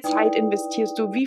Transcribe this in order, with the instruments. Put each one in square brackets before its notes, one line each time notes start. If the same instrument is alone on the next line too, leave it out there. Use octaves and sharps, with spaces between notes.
[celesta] D#4 E4 B4 D5 G5 D#6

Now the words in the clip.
Zeit investierst du, wie